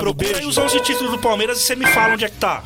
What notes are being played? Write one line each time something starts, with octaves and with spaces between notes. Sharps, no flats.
B4
G6 C7 D7